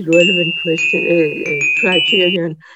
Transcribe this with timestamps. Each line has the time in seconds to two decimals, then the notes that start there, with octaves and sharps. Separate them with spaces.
0.13 E7
0.20 F7
0.78 D#7
0.83 E7
1.46 D7
1.61 D#7
1.77 E7
1.92 F#7
2.08 F7